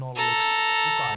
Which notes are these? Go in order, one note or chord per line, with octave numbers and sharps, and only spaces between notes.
A4 A#5